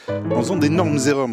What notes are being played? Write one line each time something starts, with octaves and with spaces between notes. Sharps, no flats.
G#2 B4 D5
E3
A4 C#5
E3
D4
G#2
A2 E4
A2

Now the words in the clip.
en faisant d'énormes erreurs.